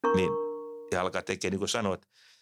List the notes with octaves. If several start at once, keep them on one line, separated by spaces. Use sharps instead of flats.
D4 A#4 A#5 C#6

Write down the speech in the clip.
niin ja alkaa tekemään, niin kuin sanoit,